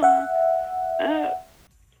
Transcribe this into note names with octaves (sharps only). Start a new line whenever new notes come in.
E5 F#5